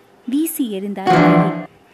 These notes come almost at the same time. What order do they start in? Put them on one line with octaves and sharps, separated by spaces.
F#4 F3 E3 D4